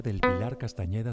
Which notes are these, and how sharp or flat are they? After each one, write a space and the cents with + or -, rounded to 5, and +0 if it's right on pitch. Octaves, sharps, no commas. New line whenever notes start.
B3 +20